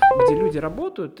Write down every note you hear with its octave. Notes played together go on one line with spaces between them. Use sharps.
G5
C5
B4
A4